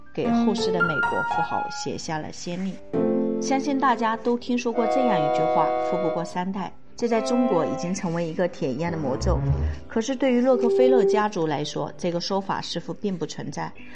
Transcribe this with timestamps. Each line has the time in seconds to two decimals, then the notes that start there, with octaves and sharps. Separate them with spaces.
0.25 A#3
0.58 A4
0.80 F6
1.03 A#5
1.31 G#5
2.93 F3 A3 C4
4.74 E4 F#4 B4 D#5 F5 F#5
7.10 C4 E5
8.87 G2
9.02 A2
9.20 B1
9.34 C#3
9.49 D#2
10.52 G4